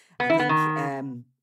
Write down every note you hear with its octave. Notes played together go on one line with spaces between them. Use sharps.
B3
E4
B3
D#3